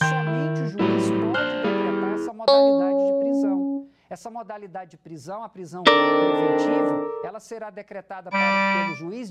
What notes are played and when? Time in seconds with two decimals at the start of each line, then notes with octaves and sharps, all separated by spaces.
0.01 D#3 A#4 G5 C6 G6
0.27 E4
0.79 A2 F#3 G3 E4 G4 B4
1.34 D4 C5 F6 F#6
1.64 G3 E4 G#4
2.48 C#4
5.87 D#3 C4 D4 A4 A#4 D5
8.33 G3 D5 D7